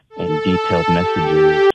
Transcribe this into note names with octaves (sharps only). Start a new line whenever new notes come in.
A4
G4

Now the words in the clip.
and detailed messages.